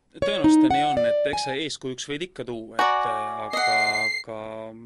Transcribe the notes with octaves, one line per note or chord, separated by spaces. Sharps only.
C#5
D#4
F#5
D5
G#5
F#4 D5 G#5 A#5 D6
D#5 F#5 C7